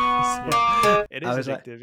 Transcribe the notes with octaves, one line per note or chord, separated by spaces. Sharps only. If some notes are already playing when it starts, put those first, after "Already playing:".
Already playing: B3 C#6
A#3 D6
G#3